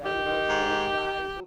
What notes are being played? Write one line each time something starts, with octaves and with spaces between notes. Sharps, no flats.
D#3 G4
D#3
G#2
D#3